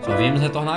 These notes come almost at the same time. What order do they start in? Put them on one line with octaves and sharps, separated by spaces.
D5 F4 B4 E4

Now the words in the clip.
só viemos retornar